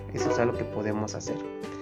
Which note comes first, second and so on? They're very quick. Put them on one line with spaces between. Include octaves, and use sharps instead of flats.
F#4 D#4 B4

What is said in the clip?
Eso es algo que podemos hacer.